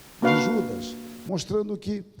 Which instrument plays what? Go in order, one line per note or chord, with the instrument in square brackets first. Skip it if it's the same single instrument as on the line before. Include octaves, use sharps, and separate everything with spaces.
[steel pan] A#3 D4 F#4 B4 F5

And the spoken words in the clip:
de Judas, mostrando que,